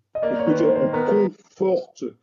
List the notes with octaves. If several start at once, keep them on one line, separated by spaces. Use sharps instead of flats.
D#5
A#3 D5
C#5
D#3 B4
C5
D#3
C5
B3 A#4